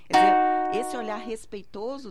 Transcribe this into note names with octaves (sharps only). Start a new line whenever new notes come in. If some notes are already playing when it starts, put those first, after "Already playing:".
D#4 F#4